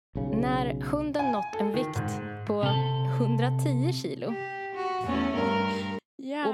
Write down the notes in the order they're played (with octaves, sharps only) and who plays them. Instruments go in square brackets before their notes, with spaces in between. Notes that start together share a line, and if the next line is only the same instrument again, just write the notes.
[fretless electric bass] B1 C#3
[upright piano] G#5
A4
D#3
G#2
[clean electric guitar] C3 A4
[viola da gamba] G4
F#4
E2 A3 C#4
G2 A#4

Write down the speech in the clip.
När hunden nått en vikt på 110 kilo Oj, jävlar.